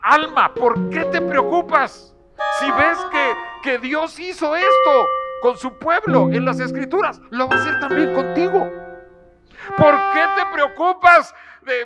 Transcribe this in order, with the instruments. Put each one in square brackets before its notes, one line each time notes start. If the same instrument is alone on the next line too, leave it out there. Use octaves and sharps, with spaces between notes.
[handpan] C5
A#4
F#3
C#5
F4
G#4
[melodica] D5 D#5 G#5
F4 G4
F#4
F4 A#5 D6
[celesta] C5 D6 A#6 C7 F#7
[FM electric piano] E3 C4
[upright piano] E6 G6 E7
[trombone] F3 [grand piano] F#4
[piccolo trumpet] G4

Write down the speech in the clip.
Alma, ¿por qué te preocupas? Si ves que, que Dios hizo esto con su pueblo en las escrituras, lo va a hacer también contigo. ¿Por qué te preocupas